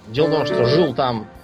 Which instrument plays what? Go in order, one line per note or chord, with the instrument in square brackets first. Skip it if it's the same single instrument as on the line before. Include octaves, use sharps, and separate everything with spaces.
[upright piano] D3 [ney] D5
[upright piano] F#3 A3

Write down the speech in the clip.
Дело в том, что жил там